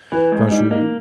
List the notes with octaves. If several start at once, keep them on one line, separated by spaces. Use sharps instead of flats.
E3 B4
G#2
G3 D#4
A#3 D#4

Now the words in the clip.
Enfin, je